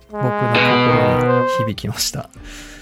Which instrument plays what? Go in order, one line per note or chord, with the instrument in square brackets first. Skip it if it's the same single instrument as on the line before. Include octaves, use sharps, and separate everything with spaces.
[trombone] G#3
[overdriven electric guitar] B2
[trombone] D#3
C5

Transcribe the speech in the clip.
僕の心に響きました。